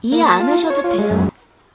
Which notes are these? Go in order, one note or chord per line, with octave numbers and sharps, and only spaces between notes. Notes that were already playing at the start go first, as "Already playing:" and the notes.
A#3
A5
F4
C#5
F4
G#3
F#2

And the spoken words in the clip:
이해 안 하셔도 돼요.